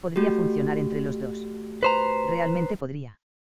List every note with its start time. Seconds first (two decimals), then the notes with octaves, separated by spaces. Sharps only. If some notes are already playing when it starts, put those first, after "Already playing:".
0.16 A3 F#4 G4
1.83 B4 C5 A#5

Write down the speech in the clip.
podría funcionar entre los dos. Realmente podría.